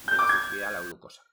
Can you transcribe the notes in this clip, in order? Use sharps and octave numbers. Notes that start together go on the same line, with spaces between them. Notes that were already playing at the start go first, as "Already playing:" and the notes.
G6
D6
G#6